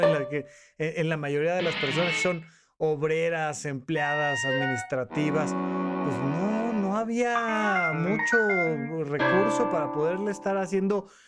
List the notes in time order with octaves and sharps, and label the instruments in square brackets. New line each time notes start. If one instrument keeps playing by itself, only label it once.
[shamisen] D5
[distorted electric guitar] G2 G#3
G#3 B3
D#3 F#3
D#4 A4
[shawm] A#5
[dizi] C5
F#5
[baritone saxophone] E2 [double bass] F#3 C#4
[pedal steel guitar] D6
D#4
F#4
F5
D3
D#3
A#5
F#6
F5
A#3
[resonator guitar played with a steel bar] C3 D4 E4 C5 C#5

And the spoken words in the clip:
En la que en la mayoría de las personas que son obreras, empleadas administrativas, pues no, no había mucho recurso para poderle estar haciendo